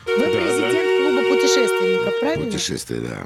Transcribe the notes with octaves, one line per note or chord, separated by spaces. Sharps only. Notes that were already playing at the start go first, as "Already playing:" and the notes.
F#4 A#4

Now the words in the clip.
Вы Да, президент клуба путешественников, правильно? путешествие, да.